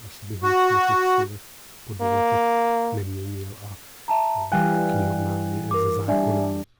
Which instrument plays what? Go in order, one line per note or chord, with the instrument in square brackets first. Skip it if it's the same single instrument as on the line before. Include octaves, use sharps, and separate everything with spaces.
[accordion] F#4
[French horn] A#3
[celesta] E5 A5 A#5
[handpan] E3 G3 F5 [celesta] G5 G#5 F#6
[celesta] A#4 D6
[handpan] G3 D4 [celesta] D5 E5 G#5